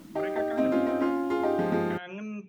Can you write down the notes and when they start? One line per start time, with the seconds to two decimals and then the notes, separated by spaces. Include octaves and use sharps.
0.15 D#4 G4
0.36 D#4 G4
0.57 C4 D#4
0.72 C#4 F4
0.86 C4 D#4
1.00 C#4 F4
1.30 F4 G#4
1.43 D#4 G4
1.58 F3 G#3
1.72 F3 G#3